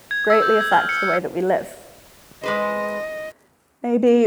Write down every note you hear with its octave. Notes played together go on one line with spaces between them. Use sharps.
G#6
E6
G6
G#6
F6
C#7
G#3 B4 C5 D#5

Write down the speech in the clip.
greatly affect the way that we live. Maybe